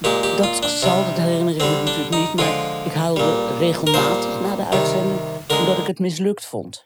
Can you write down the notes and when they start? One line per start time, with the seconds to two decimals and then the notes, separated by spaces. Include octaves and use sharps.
0.04 A#2 G#3 G4
0.23 G4
0.43 F4
0.63 D4
0.83 C3 G3
1.60 D3 G3 C4
1.87 D4
2.13 D#4
2.38 D3 F3 G#3 F4
3.16 A#2 G3
3.87 A#4
3.94 A#2 G3 C5
4.72 C3 D#3 G3
5.50 D3 G#3 A#4